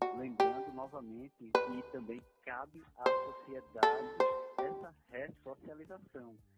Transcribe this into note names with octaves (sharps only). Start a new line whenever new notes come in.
F#4
G4
B4
C5
A4
C5
G4